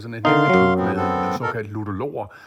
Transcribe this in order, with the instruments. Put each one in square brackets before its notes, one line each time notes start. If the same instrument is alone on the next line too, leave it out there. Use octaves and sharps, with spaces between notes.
[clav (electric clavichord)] D3 D#3 D#4 [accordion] F5 C6
[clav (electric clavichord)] F#2 F#3
[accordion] F3 B3 C4
B3 C4 A4
B2 A4 A#4